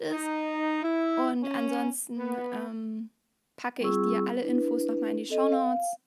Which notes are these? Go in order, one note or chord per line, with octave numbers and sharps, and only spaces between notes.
D#4
E4
C#4
B3
G3 C4 F4 G#4 C#6 E6
D4 E4 B4
C4 A4 D#5
F5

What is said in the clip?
ist. Und ansonsten ähm, packe ich dir alle Infos nochmal in die Show Notes